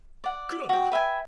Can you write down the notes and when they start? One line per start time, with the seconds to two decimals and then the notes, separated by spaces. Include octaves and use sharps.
0.24 D5 F#5
0.69 F#4 G5
0.92 B4 E5 G5 G#5